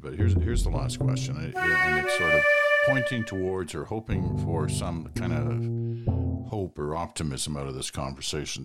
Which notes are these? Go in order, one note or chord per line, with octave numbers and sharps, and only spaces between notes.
F#2
E2
F1
B2
C3
F#4
D5
D2 G2 B2
A#2
F2 B2 A3 C4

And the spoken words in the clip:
But here's here's the last question, and it's sort of pointing towards or hoping for some kind of hope or optimism out of this conversation.